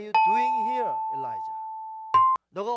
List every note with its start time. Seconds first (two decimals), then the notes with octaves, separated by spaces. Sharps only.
0.15 A5
2.14 C6